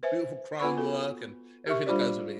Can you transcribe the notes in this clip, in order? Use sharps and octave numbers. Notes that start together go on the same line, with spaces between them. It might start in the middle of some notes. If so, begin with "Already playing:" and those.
B4 C5 E5 G#5
B3 F4 B4 F#5 B5 C#6
B3 F#4 A4
G4 A#4 E5 C#6
G3 D4 F4 G4 C5 D5